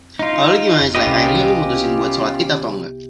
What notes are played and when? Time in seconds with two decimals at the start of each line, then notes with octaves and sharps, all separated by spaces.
0.19 D#4 F4
0.95 C#4 F4 G4 B4 D#5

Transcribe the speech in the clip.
Kalau lu gimana selain akhirnya lu mutusin buat sholat id atau enggak?